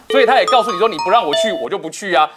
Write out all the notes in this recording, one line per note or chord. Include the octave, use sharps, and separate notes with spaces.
A4
D#6
C#6
A#5
E5